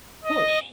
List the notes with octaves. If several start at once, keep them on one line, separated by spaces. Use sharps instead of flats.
D#5